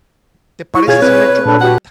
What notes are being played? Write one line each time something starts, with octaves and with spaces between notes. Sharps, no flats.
E4 C#6
B2 F4 G#4 C#5 G#6
C4 B4
A#2 D4 A4 B4
F#4 G4 F#5